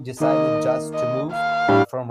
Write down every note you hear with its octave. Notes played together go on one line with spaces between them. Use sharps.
D#3 A#3 D#4 D#5
D#5
F5
A2 G3 D4 G4